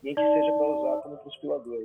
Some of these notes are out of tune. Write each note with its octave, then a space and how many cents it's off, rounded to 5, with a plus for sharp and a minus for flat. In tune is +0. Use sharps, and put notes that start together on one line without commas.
D#4 +0 D5 +0 A5 +0